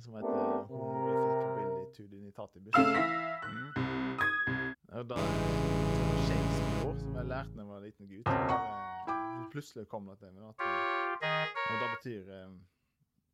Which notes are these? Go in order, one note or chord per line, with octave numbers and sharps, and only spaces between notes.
A3 B3 C4 D4 G4 A#4
C3 A#4
C#3 A3 F5 E6 E7
E3 E5 F5 A#6 B6
F#6
C2
D#6 G#6
C2
A1 G2 C#3 E3 G#3
E1 C#2 C4 C#4 A5
F#5 A#5 C#6
E4 G5 D6
F4 G4 C#5
D#3 G#4 D#5
A#4 C#5